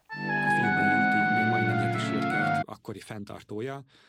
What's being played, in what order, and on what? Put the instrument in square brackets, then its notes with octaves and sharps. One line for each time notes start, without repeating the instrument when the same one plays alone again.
[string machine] D3 G3 B3 E4 [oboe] A5
[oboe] G#5
G#5
[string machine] E3 G#3 C4 D#4 [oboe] F#5
[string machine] A#2 F#3 A3 D4 F4
[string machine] C#3 F#3 A3 C#4 F4 [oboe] F5
[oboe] E5
[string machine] G#2 D#3 F#3 A#3 D#4 [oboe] F5
[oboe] F#5
F5